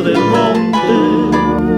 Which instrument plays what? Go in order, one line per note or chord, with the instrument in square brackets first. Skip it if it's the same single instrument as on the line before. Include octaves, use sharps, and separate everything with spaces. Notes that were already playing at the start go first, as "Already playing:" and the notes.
[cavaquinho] F4 B4 D5 F5
E5 G#5
A5 C6
F4 B4 D5 G#5 B5
G#4 D5 B5 D6